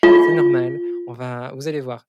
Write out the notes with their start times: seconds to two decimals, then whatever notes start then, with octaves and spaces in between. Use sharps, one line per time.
0.03 F4